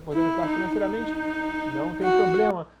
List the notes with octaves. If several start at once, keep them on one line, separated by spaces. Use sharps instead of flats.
E4
D#4
D#4
F#4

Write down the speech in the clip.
podendo ajudar financeiramente, não tem problema.